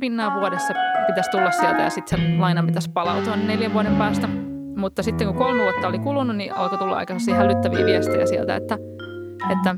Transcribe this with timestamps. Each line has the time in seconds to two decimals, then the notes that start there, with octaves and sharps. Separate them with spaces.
0.21 C#4
0.41 C#5
0.56 G#5
0.75 F#5
0.94 E5
1.18 F#5
1.37 F4
1.58 D#4
1.74 G#5
2.12 E3 F3
3.05 G2 G4
3.87 D2 C#4
4.99 E2
5.39 B4
5.82 A2
6.51 G4
7.12 A#3
7.27 G2 B3 C5 F5 D#6 G#6
7.74 D#4 F#4 G4 A4 D#5
8.07 C5 E6
9.00 F4
9.40 F#3 G3 G#5 B5 E6 A#6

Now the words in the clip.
pinnaa vuodessa pitäisi tulla sieltä ja sitten se lainan pitäisi palautua neljän vuoden päästä. Mutta sitten kun kolme vuotta oli kulunut, niin alkoi tulla aika hälyttäviä viestejä sieltä, että, että tämän